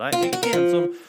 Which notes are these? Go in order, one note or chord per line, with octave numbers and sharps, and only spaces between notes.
F4
C4
F#4
A#4
F3